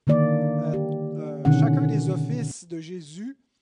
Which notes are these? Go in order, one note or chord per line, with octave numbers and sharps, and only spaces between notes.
D3 D#3 A#3 D5
G4
B2 D3 D#3 C#4 F#5